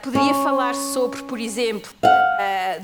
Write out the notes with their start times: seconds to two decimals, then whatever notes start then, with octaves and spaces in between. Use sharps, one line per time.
0.15 C#4
2.03 F5 F#5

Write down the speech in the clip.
poderia falar sobre, por exemplo, uh,